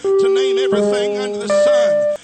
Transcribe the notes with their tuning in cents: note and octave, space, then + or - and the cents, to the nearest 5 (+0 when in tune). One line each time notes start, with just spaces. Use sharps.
G4 -10
G#3 -15
D5 +15